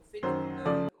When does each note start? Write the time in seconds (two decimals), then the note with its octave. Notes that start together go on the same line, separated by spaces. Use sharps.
0.23 F#2 D#3 F#3 C5
0.65 C#3 F3 A3 D5